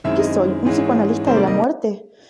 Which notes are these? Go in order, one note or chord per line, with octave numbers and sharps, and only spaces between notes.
F#2 D#3 G#3 C4 E4 E5
D#5
G#2 E3 G#3 C#4 E4
C3 D#3 G3 A#3 C5
D5
D#5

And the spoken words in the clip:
¿Qué soy? ¿Un psicoanalista de la muerte?